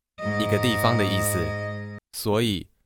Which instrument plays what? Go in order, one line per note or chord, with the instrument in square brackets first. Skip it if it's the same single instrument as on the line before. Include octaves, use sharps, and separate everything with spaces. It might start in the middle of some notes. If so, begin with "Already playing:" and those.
[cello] G#2 D#5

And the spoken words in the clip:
一个地方的意思，所以